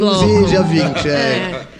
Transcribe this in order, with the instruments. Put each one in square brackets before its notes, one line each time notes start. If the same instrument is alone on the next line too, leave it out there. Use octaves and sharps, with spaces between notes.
[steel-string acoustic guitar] G2 A#5
G3 A5
E3 G#5
E3 G5
E3 F5
G2 E5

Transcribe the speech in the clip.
bloco. e dia 20, é. É,